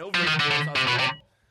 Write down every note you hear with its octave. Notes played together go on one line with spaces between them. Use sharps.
F3
D#3
D3
D3
C3
B2
C3